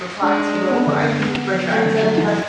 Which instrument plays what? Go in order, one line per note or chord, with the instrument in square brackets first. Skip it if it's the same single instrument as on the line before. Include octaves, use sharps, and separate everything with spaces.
[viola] G#3 [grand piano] D4
[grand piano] D4
D4
B3
D3
D3
B3
B3
F#3
[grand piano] F#3 [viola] A3
[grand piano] D3
F#3
E3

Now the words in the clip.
man fragt sich, warum eigentlich nicht, weil gleichzeitig hast